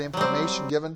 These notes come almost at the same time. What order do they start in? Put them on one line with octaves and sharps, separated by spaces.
F#3 G3 C4